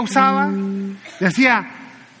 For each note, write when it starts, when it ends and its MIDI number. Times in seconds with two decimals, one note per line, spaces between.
0.11 0.92 55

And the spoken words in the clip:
usaba, decía,